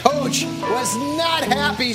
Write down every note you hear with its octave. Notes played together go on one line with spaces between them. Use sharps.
D#3 B3 C#4
E4
A#4 C#5 D5 B5
E2 G#3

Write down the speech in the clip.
coach was not happy.